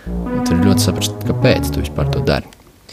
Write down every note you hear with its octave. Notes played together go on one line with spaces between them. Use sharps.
A#1
B3
G#2
B2
C#4
D2
C#3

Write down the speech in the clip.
Un tur ir ļoti saprast, kāpēc tu vispār to dari.